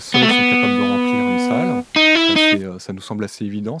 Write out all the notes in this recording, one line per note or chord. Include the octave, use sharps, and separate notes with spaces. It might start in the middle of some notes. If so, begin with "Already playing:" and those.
B3
A3
B3
D#4
E4
D#4